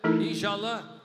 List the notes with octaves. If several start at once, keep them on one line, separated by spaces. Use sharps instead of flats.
E3 A3 D#4 E4 A4 A#4